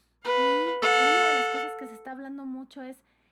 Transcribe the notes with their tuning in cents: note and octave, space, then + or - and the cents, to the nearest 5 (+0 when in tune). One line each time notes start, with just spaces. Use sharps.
B4 +0 F5 +35
A4 +0 F#5 -45